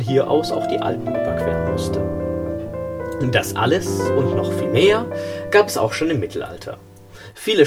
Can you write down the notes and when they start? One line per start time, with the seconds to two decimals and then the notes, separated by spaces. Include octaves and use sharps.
0.07 F3 F5
0.27 A2
0.34 F5
0.47 A2 E5
0.61 F5
0.68 A2
0.87 B2
1.07 B2 E5
1.14 D5
1.27 E2
1.41 B4
1.47 E2
1.66 G2 C5
1.87 G2
1.93 D5
2.07 G2
2.20 C5
2.27 E3
2.46 A2 D5
2.66 E3
2.74 C5
2.86 E3
3.00 B4
3.06 E3
3.26 G2
3.45 G2
3.66 F3
3.86 G2
3.99 B4
4.05 G2 C5
4.25 F3
4.32 D5
4.45 G2
4.58 C5
4.65 G2
4.76 C5
4.84 E3 B4
5.04 G2
5.11 D5